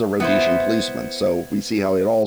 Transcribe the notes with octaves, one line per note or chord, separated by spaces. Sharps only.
B3 E4 C5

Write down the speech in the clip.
a Rhodesian policeman. So we see how it all